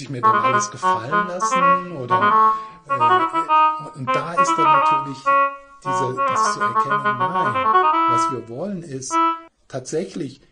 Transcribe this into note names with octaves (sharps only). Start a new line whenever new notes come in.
A3
G#3
C4
G#3
F#3
G#3
A3
C4
C#4
F#3
G#3
A3
C#4
D#4
F#4
E4
E4
D#4
C4
C#4
E4
E4
D#4
C#4
D#4
C#4
F#3
C#4
C4
A3
G#3
G#3
A3
G#3
G#3
F#3
F#3
G#3
C4
A3
F#4
D#4
E4
E4